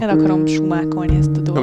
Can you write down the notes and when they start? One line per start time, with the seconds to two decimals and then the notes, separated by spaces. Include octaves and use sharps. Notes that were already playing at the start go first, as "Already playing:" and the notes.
0.11 D#3
1.09 D3